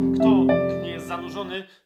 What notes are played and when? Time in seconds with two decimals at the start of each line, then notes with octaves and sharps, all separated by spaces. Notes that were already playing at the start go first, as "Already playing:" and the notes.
Already playing: F2 C3 G3
0.20 F2 C3 G3 E5
0.49 F2 C3 G3 D5